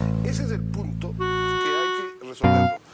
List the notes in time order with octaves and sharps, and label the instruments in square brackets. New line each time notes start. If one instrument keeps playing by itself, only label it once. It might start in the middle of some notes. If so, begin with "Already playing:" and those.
[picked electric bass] A1
[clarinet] F#4
[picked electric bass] F#2 B2 [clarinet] F5